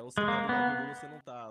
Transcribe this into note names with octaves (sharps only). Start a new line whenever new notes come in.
G#3
A#3
B3